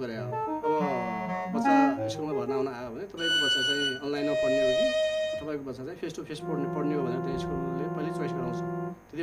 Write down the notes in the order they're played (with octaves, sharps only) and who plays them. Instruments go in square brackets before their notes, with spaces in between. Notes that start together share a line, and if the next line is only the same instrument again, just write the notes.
[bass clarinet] B2
A4
D#4
A#4
F#3
F#3
A#3
C#4
A2
D#3
G#4
G#4
[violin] F#6
D#5
[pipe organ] E3 F#3 F4